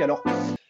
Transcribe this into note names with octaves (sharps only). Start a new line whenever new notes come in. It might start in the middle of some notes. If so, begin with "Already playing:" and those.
Already playing: B4
A2 F3 B3 D4